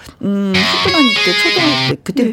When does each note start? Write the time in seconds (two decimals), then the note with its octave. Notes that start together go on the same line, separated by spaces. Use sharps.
0.55 F#2
0.89 C#5
1.16 G#3
1.58 C3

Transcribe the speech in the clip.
음, 학교 다닐 때 초등학교 때 그때 네.